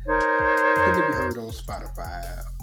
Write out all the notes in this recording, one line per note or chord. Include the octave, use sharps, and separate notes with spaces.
D#4 A#4 C5 C#5